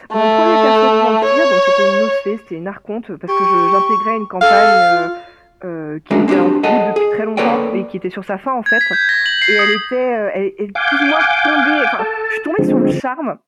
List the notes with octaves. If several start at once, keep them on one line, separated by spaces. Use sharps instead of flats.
A3
C#5
G4 C#6
A4 F5
F4
G#3 A3 C#4 D4 F#4 A#4
C4 D4 D#4 F#4 G4
G#4 A4 D#5 F#5 A5
G#4
A#3 A4 B4 C#5 D5 G5
G#6
B6
G6
A#6
F#7
C7
D#6
F5 F#5 G#5 D6 G6
A4 A5
D3 F3 G#3 C4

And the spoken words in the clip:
Mon premier perso de vampire, donc c'était une Nosfée, c'était une archonte, parce que j'intégrais une campagne euh, qui était en route depuis très longtemps et qui était sur sa fin en fait. Et elle était elle, est plus ou moins tombée. Enfin, je suis tombée sous le charme.